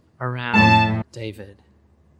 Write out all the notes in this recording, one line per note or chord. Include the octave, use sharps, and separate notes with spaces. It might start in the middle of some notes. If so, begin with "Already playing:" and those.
F2 A2 A5